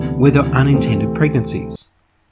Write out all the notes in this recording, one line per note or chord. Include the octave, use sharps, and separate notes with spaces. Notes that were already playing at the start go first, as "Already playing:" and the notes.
Already playing: D2 C3 E3 B3 D4
D2 C3 E3
C3 E3 A3 C4